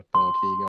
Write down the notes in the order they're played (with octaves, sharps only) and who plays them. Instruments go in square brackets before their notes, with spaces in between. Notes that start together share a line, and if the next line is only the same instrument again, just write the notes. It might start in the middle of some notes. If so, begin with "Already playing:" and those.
[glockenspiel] C6